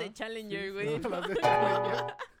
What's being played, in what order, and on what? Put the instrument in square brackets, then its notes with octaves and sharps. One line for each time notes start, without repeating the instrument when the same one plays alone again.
[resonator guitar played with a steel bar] B2 B3 G#4 D5 G#5